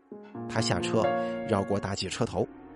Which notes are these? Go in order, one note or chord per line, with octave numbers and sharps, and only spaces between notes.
G#3
A#2
A#2
F3
A#3 C#5 F5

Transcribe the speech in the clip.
他下车绕过大挤车头，